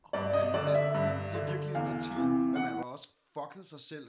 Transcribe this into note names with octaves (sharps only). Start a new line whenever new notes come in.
G2 D5
D#5
D3 D5
E5
G2
D3
E2 F5
C3 E3
E2 F#5